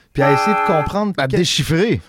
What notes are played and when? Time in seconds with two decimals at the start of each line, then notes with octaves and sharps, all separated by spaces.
0.20 D4 G#4 G5 E6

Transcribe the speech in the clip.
puis à essayer de comprendre. À quel- déchiffrer.